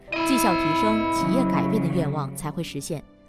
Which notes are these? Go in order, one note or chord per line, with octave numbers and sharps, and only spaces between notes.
E4 D#5 B5
C#3 F#3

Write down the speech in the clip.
绩效提升、企业改变的愿望才会实现，